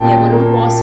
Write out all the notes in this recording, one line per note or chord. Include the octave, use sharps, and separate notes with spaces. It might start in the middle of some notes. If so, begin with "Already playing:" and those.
Already playing: A#2 C#4 G5 A5
A#3